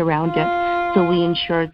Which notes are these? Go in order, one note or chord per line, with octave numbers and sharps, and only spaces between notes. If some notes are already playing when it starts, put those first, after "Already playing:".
F4